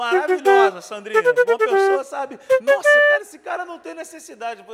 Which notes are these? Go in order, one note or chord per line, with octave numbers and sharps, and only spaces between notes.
F#4
F#4
G4
A4
B4
B4
A#4
A4
G4
C5
C#5
D5